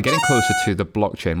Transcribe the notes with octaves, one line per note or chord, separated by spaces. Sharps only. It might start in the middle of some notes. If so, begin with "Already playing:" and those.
D5
C#5
A#5
F#5